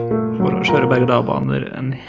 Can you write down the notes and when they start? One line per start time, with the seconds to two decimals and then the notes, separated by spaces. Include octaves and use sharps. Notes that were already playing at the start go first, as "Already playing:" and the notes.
Already playing: A#2
0.11 A3
0.40 F#3
0.68 A#2 A#5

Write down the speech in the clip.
for å kjøre berg-og-dal-baner en